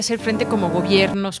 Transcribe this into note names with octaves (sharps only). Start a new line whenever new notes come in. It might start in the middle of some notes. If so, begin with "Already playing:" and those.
G2
D3 A3 C#4 E4
G2
D3 A3 C#4 E4
G2
D3 A3 C#4 E4